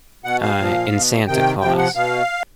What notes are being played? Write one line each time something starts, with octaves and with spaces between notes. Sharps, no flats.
B2 F#5
F5
A#2 F3
B2
C3 D#3 G5
C3 F3 G5
F#5
B2 F5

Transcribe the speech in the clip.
uh, in Santa Claus.